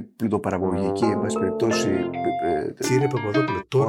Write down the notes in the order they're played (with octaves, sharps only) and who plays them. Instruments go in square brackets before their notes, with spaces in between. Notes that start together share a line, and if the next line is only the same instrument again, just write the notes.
[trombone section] G2
[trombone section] A#2 G#3 C4 [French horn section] A3 [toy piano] F#4 B4 G#5
[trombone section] D2 [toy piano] A#4
[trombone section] F2 C3 [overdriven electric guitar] F4 [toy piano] A#4 D#5
[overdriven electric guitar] F5
[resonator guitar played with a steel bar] D4
F#5
A#3
D#4
G3